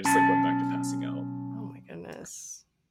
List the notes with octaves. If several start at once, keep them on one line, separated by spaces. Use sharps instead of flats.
B1 C#4 A5